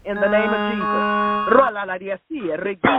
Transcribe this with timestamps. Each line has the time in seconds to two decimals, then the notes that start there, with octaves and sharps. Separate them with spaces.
0.16 G#3 G#6
0.26 D#6
0.32 F#6
0.48 D#6
0.81 G#3 C#6
0.91 D#6
1.02 F#6
1.12 C#6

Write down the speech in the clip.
in the name of Jesus.